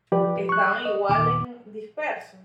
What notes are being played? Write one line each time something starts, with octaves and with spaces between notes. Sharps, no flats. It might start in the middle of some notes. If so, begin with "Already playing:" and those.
F3 G4 B4 D5
C#6 F#6
D#5
D#2 A#2 D6